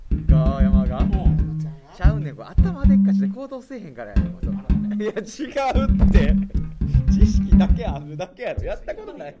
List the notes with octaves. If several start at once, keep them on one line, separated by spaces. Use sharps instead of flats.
D#3
D#3
F3
G3
G3
G#3
G3
F3
D#3
D#3
D3
F3
G3
F3
G3
G#3
G#3
G3
G3
G#3
G3
D#3
D3
C3
G3
G#3
G3
G3
F3
D3